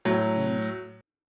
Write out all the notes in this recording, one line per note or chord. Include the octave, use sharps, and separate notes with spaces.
A2 F#3